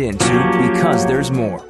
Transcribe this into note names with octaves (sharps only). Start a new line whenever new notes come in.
F3 F#3 A#3 C#4 G4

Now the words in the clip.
in to Because There's More